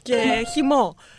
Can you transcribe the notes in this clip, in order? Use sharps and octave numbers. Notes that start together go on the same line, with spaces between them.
C5
A4
C4
F5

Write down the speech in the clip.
Και χυμό.